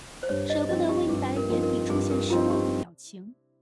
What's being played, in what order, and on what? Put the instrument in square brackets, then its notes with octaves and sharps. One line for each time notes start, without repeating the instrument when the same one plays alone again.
[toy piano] C5
[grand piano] G2 [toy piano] C#5
[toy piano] D#5
[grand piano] F3 C4 D#4 [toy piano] D#5
[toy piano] G4
[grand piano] G2 [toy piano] G#4
[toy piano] A#4
[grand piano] F3 C4 D#4
[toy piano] A#4
[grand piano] G2 [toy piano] G#4
[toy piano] A#4
[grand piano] F3 C4 D#4 [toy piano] F4
[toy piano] G4